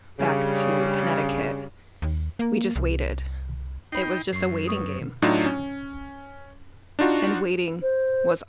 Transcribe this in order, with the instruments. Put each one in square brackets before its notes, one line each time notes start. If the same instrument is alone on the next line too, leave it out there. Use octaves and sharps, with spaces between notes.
[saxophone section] C#3 [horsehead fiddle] G3 D4
[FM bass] D#2
A#3
C2
[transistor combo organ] D#4 G5 [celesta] B5 C7
[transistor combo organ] F#2 [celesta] C#6 C7
[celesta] B4 C#6 D#6
[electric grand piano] A2 F#3 D4 D#4 F4
C#4
D4 D#4 F4 F#4
[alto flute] C5